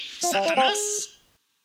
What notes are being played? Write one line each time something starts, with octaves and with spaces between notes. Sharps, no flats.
F4
G3
E4
C4
G#4